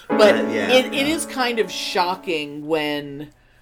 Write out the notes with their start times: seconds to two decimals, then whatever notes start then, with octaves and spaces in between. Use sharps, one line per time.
0.10 A3 C#4 D4 G#4 B4